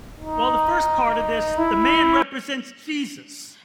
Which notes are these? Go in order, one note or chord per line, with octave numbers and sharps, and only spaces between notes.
D#4
E4